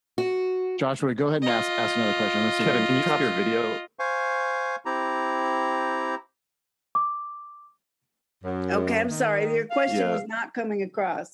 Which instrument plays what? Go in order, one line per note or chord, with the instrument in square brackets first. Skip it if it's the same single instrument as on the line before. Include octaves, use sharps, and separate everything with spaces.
[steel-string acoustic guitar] F#4
[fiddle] F4 D#5
[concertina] C5 F5 G#5 C#6
C4 E4 G4 A#5
[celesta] D6
[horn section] F#2
D#3
F5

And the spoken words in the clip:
Joshua, go ahead and ask ask another question. I'm going to see. Kevin, can you stop your video? Okay, I'm sorry. Your question yeah. was not coming across.